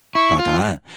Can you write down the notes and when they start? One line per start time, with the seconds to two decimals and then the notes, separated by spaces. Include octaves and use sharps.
0.15 E4 C#6
0.39 F4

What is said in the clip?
把答案